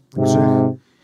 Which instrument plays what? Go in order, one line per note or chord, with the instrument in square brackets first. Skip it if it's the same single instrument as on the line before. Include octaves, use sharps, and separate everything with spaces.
[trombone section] G#2 C3